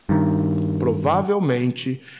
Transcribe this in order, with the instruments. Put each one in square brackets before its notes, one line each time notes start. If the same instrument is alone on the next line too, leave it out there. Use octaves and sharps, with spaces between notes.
[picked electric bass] G2 D#3